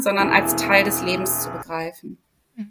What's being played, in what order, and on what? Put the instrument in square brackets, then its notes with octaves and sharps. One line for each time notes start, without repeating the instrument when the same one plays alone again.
[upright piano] E1 E2 C3 E3 A3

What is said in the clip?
sondern als Teil des Lebens zu begreifen.